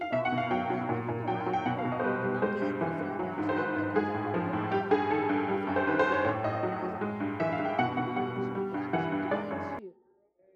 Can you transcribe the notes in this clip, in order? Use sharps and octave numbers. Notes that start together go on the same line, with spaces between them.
F5
B2 E5
F#5
B2
F5
F#3 G5
F#3
A#2
A#2
F#3 G5
G5
F#3
G5
B2 F#5
F5
B2
D#5
C5
G3 B4
G3
G#3 C5
G2
E3
G2
F#3
G#2
C5
D#3 B4
G#2
G#3 G#4
A2
F3
A2
G3 G4
G2 G#4
D#3 A4
G2
G3
F#2
C5
D#3 B4
C5
F#2
C#5
A2 C#5
A2 D#5
F#3
F#3
G#3
G2
E3 E5
F5
G2
G5
B2 F#5
B2 F#5
G3 F#5
G3
G3
G2
E3 F#5
G2
G#3 D5
F#2 C#5